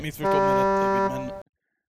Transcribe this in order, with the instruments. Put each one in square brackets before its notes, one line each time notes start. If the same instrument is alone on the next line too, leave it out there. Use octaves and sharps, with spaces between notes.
[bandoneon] G3